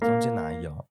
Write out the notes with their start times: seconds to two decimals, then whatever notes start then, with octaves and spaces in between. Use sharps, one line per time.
0.02 A#3